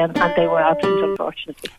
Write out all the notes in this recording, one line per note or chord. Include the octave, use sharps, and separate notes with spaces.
D4
G3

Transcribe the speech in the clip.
and, and they were absent, unfortunately.